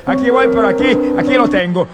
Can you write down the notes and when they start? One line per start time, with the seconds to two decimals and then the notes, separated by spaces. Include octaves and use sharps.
0.08 C4 C#5
0.31 A#4
0.44 C4
0.79 D4 B4
1.15 D4
1.27 C#5